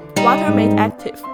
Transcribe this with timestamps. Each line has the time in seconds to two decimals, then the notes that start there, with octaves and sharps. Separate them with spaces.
0.16 G3 D#4
0.48 G#2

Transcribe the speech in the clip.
Water Made Active